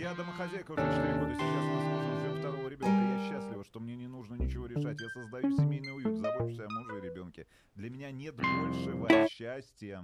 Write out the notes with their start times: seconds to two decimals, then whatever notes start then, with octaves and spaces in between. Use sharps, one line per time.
0.03 F3
0.77 D#2 A2 C3 C#4 D4 A4
1.39 D#2 C3 E3 G4 C6
2.82 G3 A#4 G#5
4.40 C2
4.76 D3
4.99 G6
5.44 C#4
5.58 D3
5.84 C7
6.05 A3
6.24 D#5
6.40 A#2
6.70 D#6
6.89 B4
8.40 C2 F2 C6
9.10 A2 D3 E4 C#5